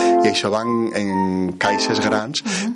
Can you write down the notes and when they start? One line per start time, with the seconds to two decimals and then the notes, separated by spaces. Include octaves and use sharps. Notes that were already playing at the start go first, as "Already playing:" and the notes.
Already playing: A3 C4 F4
0.58 C6
1.09 A#5
1.61 A3 C4 D#4 G4 A5